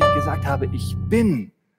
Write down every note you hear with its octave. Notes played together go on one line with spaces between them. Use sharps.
E1 F#2 F#3 D5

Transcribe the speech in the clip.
ich gesagt habe, ich bin